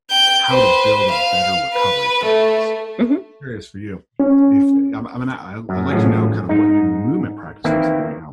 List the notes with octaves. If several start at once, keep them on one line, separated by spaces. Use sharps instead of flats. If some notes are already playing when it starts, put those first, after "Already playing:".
G5 G6
B4 C5
F5
B4
A3
C#4
F#2
A1 F#2 A2 F3 C#4 G#4
G#2 D#4
D#3 E3 A#3 C4 E4